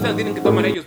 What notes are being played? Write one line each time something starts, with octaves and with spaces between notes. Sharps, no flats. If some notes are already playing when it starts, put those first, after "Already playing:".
Already playing: A1 G#2 F#3
A2 G#3 C#4 F#4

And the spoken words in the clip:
se la tienen que tomar ellos,